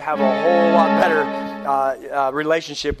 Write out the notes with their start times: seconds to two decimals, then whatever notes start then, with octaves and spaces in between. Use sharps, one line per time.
0.15 G#3 C#4 A4 D#5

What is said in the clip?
have a whole lot better uh, uh, relationship